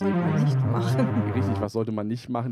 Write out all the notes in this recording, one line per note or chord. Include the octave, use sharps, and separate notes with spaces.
G3
F3
D#3
D3
C3
G#2
A#2
C3
G#2
G2